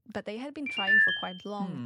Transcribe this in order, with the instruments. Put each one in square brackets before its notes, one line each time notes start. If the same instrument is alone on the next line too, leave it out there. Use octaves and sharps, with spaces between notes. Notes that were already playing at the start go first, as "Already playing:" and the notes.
[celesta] D7
F7
A6
G#6
G7